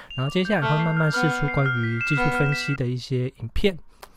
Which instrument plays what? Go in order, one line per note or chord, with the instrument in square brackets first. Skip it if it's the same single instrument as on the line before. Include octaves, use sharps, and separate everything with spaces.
[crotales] F7
D6
G6
[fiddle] A3 [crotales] F6
[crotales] C7
F6
[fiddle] B3 [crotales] F6
[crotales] F6
C7
F6
B6
E7
[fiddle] B3 [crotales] F6
[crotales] F6
B6